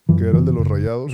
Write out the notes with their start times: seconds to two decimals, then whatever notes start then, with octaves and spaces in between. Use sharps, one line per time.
0.09 F#2 E3
0.33 F#1 E3
0.58 F#1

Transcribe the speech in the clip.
que era el de los Rayados.